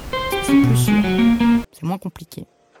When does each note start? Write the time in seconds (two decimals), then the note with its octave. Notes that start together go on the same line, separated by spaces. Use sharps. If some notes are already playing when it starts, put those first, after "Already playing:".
0.13 C5
0.32 G4
0.49 C#4
0.63 B2
0.88 G#3
1.04 F#3
1.18 A#3
1.40 A#3